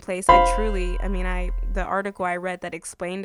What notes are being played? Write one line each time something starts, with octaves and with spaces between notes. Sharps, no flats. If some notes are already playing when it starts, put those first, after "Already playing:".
E1 C5 F5 B5